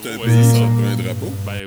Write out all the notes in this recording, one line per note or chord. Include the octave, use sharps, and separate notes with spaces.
G2 A#2 A#3